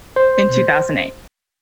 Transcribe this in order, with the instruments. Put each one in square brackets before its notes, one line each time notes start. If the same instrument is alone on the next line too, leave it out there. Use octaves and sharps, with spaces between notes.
[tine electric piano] C5